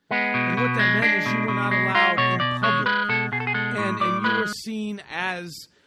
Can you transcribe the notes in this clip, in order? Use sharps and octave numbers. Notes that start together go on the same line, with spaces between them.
G#3 B3
B2
B2
G#3
G#3 D4
B2
B2
G#3
G#3 F4
B2 C#5
B2 D5
G#3 C#5
G#3 B4
B2 A4
B2 G#4
A4
G#4
G#3 A4
A2
A2 D5
G#3 B4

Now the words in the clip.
And what that meant is you were not allowed in public. And, and you were seen as,